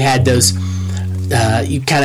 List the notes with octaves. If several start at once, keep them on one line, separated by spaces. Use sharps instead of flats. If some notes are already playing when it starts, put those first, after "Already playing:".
F#2
F2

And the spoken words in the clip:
had those. Uh, you kind